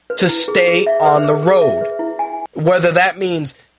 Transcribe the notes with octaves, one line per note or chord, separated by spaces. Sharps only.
B4
E4
G#4
G#4
E5
B4
G#4
G#4
E5
B4
E4
G#5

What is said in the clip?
to stay on the road. Whether that means